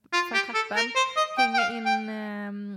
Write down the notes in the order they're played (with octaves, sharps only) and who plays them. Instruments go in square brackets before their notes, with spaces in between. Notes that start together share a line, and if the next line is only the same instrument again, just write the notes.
[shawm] F4
G4
A4
A#4
C5
D#5
G5
G5
F5
G5